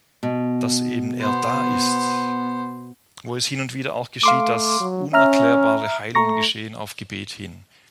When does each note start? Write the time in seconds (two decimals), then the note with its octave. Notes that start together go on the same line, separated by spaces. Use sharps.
0.23 B2
1.20 B3 C5
4.23 A3 F5 C6 D6
4.80 F#3
5.13 C#4 E5 A#5 F6
6.15 A3 A#5 C#6 A#6